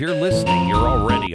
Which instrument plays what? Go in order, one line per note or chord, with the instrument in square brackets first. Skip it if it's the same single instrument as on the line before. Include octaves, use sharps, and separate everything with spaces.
[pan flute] C#5
[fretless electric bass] A2 E3
[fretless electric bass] F3 [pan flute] A#5
[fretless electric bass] G#1 D#2 [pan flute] D#6
[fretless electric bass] F#2 G#3 [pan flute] A#5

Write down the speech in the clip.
you're listening you're already